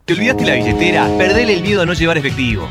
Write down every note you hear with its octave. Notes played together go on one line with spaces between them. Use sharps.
G#2
G#2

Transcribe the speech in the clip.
¿Te olvidaste la billetera? Perdele el miedo a no llevar efectivo.